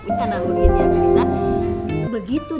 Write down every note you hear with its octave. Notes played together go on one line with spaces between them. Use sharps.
G2 F5
C5
F3 G#3
C5
G4
F2 F4
G4
C3 G3 G4
F4
G#2
D#3 G#3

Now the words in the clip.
punya naluri dia gelisah. Begitu